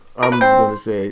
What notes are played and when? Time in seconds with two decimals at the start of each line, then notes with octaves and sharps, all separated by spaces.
0.23 A#4
0.32 B4
0.41 C4 C5